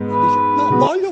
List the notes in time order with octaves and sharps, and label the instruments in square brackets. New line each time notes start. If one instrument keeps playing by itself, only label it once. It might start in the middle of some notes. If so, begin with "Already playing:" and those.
Already playing: [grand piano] G#2 G#3 B3
[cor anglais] B4
[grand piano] C#3 B3 F#4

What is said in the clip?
no? dice, no, voglio,